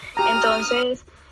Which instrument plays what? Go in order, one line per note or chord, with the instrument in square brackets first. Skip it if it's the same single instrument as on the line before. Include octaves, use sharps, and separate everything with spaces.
[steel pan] G4 A#5 [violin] D#6 F6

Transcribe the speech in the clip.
Entonces,